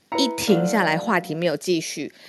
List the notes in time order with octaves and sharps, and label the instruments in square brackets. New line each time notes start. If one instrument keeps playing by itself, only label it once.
[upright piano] E4 C#7 [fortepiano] B4 A#5
[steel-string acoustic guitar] D3 [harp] F#3 D4 F5 [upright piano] A3 E4